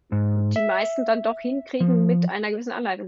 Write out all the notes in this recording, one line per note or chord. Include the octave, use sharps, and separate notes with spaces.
G#2
E5
F3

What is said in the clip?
die meisten dann doch hinkriegen mit einer gewissen Anleitung.